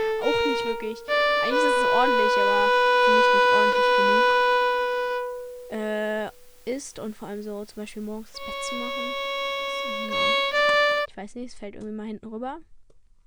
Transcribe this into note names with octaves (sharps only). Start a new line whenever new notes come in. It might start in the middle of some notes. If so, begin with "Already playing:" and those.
Already playing: A4
A#4
D5
B4
C#5
C#5
D5